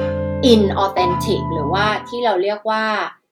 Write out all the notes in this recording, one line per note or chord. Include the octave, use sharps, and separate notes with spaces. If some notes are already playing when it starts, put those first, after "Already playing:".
Already playing: F2 D3 G3 D4 C5
E2 C3 E3 A3 D4 B5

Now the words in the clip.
inauthentic หรือว่าที่เราเรียกว่า